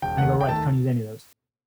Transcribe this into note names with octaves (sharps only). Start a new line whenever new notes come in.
E1 G5
D#2 D#3 A3 F#5
E1
G5
D#2 D#3 A3 A5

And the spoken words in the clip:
And I go, right, you can't use any of those.